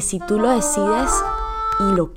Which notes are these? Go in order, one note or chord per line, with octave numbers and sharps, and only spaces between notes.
F4
D#4
D#4
D4
D4
D#4
F4
A4
G4
A4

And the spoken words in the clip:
si tú lo decides y lo